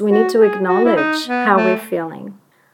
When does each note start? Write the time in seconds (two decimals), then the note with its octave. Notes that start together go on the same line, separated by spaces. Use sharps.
0.08 F#4
0.38 G#4
0.67 F#4
0.85 E4
0.96 D#4
1.26 B3
1.55 A3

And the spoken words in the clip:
We need to acknowledge how we're feeling.